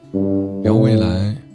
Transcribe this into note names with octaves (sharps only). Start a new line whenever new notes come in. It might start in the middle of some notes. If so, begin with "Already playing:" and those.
G2
A2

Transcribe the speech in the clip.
聊未来，